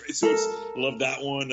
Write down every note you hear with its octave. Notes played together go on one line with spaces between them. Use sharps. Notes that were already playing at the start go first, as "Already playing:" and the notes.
A4 A#4